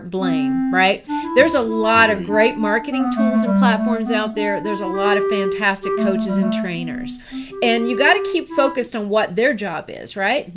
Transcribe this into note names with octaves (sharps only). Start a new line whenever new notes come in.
C4
D4
E4
E4
D4
D4
C4
B3
A3
A3
G3
A3
B3
A3
D4
E4
E4
G4
G4
A3
A3
G3
A3
B3
C4
G4
F#4
G4
G4
E4